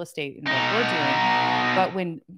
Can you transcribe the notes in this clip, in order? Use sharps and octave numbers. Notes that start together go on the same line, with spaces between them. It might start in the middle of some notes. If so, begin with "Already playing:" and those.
B2 D#4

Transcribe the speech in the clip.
estate and what we're doing. But when,